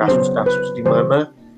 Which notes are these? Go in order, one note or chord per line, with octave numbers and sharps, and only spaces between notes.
C#3 F#3 B3 C5
B4
C#3 E3 G3 C5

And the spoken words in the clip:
kasus-kasus di mana